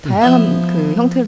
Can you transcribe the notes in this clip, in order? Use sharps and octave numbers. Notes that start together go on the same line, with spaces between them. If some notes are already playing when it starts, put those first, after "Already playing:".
F3 B3 E4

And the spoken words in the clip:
다양한 그 형태를